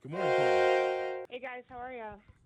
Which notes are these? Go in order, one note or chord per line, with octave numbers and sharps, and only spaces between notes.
F#4 A#4 C5 D#5 F5 G5